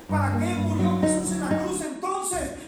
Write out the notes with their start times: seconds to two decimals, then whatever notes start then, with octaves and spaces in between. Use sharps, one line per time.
0.09 G2
0.33 A#3
0.56 G2
0.79 F#3
1.02 D2 D#4
1.26 F#3
1.50 D2 D#4